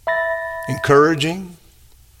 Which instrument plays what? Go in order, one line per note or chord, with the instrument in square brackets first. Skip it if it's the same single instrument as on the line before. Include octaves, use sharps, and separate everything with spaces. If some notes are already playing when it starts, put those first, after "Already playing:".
[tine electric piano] E5 B5 A6 A#6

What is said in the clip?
encouraging,